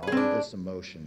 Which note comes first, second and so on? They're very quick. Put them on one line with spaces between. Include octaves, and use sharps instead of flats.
B4 G#4 C4 D4